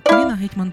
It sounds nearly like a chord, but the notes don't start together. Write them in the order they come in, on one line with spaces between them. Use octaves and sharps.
D5 E4 F5